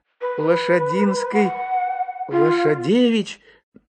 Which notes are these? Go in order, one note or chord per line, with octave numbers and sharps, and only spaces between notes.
B4
F#5
F4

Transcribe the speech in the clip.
Лошадинский, Лошадевич,